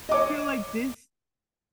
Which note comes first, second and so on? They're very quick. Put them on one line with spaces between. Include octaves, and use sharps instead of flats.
D#5 D6 C#5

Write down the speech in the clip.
feel like this